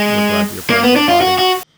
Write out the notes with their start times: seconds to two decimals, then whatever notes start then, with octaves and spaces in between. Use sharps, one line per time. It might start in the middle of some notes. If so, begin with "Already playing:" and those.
Already playing: G#3
0.70 A#3
0.83 B3
0.96 D4
1.08 F4
1.21 F#4
1.38 F#4